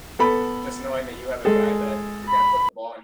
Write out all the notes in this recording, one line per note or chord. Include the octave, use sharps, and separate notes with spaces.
B3 A4 B5
G#3 G#4 A4
B5